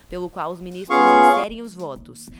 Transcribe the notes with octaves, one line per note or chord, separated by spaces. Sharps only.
B3 C#4 F4 G#4 F5 C#6